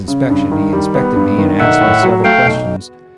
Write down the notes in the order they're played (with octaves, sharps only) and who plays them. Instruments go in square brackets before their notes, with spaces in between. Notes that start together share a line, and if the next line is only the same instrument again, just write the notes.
[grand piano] C#3
G2
D#3
G3
B3
G2
D#3
[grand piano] B1 [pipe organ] E5 F#5
[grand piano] A2
F#3
[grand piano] A3 [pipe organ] F5 G5
[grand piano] B1